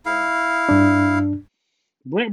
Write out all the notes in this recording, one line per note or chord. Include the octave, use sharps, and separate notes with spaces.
E4 F5
G2 D4